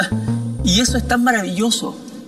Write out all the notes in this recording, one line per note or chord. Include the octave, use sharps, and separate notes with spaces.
A2
A#2
C2
C#2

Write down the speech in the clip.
Y eso es tan maravilloso,